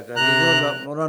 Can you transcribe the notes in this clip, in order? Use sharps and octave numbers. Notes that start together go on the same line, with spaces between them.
C3 A#5 F#6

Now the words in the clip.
ਕਰਦੀ ਸੀ, ਉਹ ਉਹਨਾਂ